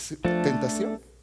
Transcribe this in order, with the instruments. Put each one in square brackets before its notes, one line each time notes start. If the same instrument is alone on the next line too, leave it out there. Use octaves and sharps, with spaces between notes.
[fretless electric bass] F3 [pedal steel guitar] A3 D4 A4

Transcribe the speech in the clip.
tentación.